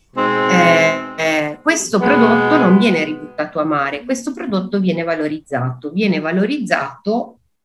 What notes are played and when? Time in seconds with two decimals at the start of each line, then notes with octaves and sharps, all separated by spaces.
0.14 B2 G#3 C4 D#4
2.00 B2 G#3 B3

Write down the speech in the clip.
Eh, questo prodotto non viene ributtato a mare, questo prodotto viene valorizzato, viene valorizzato